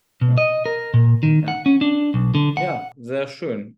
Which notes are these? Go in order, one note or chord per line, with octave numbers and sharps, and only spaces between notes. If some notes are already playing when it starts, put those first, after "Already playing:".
B2
D#5
A#4
A#2
D#3
F#5
C#4
D4
B1
D3
F#5